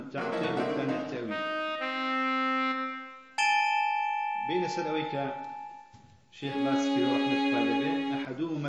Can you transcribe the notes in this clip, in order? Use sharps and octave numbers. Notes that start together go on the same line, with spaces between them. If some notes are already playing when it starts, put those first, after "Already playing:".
F#3 A#3 F#4
F3 A#3 E4 C#5 D#5 E5
C2 A3 C#6 F#6
A#3 C4 D4 D#4 E5 F#5
D3 D#3 C4
G#1 D#4 F5
D#4
C4
G#5 A5 A6 D7 E7 G7
C#4 G#4